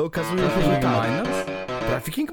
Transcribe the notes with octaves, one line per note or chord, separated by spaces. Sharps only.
A2
B2
A2
G2
B2
A2
F#2
F#2
B2
A2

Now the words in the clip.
okazuje się, że Trafficking tak. Minors? Trafficking